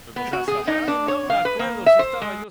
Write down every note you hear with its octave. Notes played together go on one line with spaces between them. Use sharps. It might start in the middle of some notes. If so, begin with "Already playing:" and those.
B3
F#4
G#4
D#4
D4
C#5
F5
B4
A#3
E5
C5
G#3